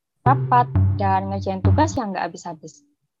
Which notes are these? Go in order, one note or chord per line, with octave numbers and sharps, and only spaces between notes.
C3
G2
G2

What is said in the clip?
rapat, dan ngerjain tugas yang nggak habis-habis.